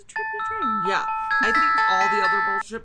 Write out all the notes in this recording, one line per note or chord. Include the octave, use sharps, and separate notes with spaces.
A5 A6
E6
E6
A5
A5
E6 G#6
A6
E6 B6
A5 A6
A5 B6
E6 A6